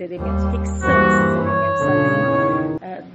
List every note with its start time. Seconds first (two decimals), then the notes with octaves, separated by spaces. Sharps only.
0.16 D#2 G3
0.82 G2 E3 G3 A#3 F#4 C5
1.46 C#5
1.80 A#2 C#3 C#4 D4 A4
2.15 E2 D#3